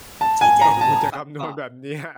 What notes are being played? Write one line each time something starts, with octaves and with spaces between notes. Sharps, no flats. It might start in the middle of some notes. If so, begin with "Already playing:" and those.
A5
G#5
A#5
A5